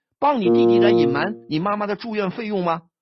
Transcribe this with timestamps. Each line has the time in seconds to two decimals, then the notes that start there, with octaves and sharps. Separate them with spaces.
0.46 A#2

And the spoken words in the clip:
帮你弟弟来隐瞒你妈妈的住院费用吗？